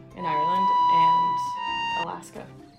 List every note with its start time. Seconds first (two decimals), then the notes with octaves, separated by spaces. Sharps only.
0.21 B5
1.59 A#5